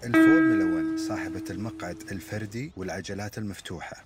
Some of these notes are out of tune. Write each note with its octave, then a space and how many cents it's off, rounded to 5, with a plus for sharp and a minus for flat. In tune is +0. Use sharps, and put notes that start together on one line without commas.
E4 -45